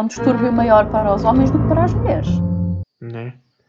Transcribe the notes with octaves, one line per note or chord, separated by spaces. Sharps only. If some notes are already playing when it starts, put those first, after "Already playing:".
A#1 A#3
A1 E2 G2
B1 E3 A#3
D2
F#2 F3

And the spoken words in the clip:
um distúrbio maior para os homens do que para as mulheres. né?